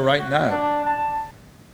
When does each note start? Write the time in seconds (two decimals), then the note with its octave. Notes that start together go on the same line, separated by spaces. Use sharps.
0.19 F#4
0.50 D4
0.85 A5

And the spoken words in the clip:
right now.